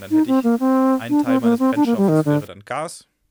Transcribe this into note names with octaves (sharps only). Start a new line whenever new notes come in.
D#4
C4
A#3
C4
D4
C4
A#3
C4
D4
A#3
G3
D#3
D3